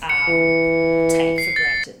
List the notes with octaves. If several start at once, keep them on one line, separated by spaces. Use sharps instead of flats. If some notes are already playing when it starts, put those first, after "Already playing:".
C#7
E3
C7
A6